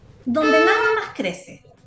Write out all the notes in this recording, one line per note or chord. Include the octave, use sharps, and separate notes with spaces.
A4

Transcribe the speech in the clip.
donde nada más crece.